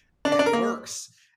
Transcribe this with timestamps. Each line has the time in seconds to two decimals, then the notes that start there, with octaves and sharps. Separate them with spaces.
0.25 D4
0.32 D5
0.39 D4
0.46 A#4
0.53 A#3